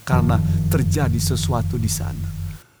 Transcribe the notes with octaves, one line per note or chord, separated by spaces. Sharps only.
F1 F#2 D#3 F3